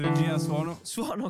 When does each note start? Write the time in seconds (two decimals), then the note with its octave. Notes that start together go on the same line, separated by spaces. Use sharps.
0.04 D3 E3